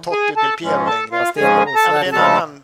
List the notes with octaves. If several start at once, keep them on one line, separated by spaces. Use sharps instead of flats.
G#4 G#5
A4 A5
G#2 F3 G#3 C#4
A4 A5
F4 F5
G#2 F3 G#3 C#4 G#4 G#5
A#5
A4 A5
D2 C#3 F3 G#3 A4 A5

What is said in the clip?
Totti och Del Piero längre. Fast det är ändå mot Sverige. Ja, det är en annan.